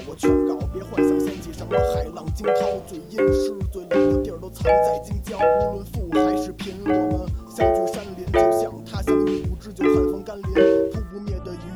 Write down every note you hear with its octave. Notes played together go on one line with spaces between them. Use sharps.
D4 F#4 A#4
D4 F#4 A#4
G#4 B4 D5 F#5
G#4 B4 D5 F#5
D4 G4 C5
D4 G4 C5
B4 D#5 G#5
B4 D#5 G#5
D#4 G#4 C#5 F#5
D#4 G#4 C#5 F#5
F4 A4 C#5 E5 G5
F4 A4 C#5 E5 G5
D4 F#4 A4
D4 F#4 A4
E4 G4 A#4 C#5